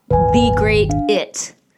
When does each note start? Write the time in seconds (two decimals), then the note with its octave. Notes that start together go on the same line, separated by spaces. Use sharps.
0.11 D#1 G#1 D#2 B4 G#5
0.89 D4 F5